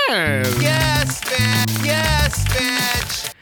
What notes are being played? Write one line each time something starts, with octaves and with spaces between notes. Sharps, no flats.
G#2
C3
A2
C#2
G1
C4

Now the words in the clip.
Yes, bitch. Yes, bitch.